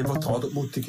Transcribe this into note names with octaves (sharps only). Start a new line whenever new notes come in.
C#3
D#3
B2